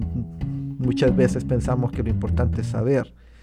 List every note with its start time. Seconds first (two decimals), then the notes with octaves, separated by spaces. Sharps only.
0.02 E2
0.41 C#3
0.83 C#4
1.08 F#3
1.28 C#2
1.65 C#3
1.93 D#2
2.09 G2
2.27 E2
2.53 A#2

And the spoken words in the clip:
muchas veces pensamos que lo importante es saber